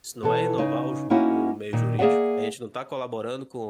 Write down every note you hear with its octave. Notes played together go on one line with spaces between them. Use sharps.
B2 E3 A4
C#3 D#4
A#3 C#4 D#4 E4 F#4 F#5
A#2 D#3
A#3 G#4 D5 E5 F#5